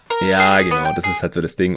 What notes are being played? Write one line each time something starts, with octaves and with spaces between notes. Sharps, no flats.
A#4
G#4
G#4
B3
G5
G#4